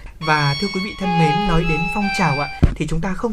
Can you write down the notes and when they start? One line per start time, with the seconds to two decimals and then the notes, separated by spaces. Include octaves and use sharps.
0.22 C#6
1.02 G#4
1.63 E6
2.02 G5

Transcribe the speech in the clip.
và thưa quý vị thân mến nói đến phong trào ạ thì chúng ta không